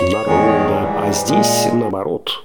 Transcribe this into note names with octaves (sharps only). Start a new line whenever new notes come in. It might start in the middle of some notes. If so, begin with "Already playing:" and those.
Already playing: C#5
E2 D#3 G#3
G#2 E3 G3
A#2 G#3